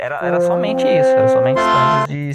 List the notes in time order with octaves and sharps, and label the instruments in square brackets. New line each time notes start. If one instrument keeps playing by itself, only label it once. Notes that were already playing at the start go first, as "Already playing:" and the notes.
[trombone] F3
C4
[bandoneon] A3 F4 C6